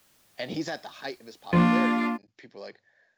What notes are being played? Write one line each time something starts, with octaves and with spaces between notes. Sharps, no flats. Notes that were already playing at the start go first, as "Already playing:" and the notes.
F3 A#3 D4 F4